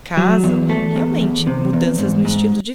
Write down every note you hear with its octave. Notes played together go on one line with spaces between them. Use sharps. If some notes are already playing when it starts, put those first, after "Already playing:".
F#3
E2
A3
E2
E2
C3
E2
G#2
G#2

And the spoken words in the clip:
caso, realmente, mudanças no estilo de